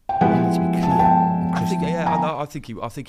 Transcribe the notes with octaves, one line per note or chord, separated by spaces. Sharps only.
G5
F3 G#3 B3 E4 G4 F#5 G#5
A5
G#5
G5 A5
G#5 A#5